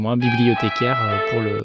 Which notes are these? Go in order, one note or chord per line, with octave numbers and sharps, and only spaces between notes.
G5 G#5
E5
A4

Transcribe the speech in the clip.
moins bibliothécaire euh, pour le